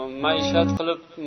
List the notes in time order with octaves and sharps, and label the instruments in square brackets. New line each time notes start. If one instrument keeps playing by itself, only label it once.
[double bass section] G2 C#4